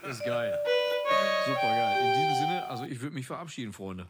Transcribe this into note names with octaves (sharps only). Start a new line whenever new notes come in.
D5
B4
C#5 D#5
G5
G4
F#5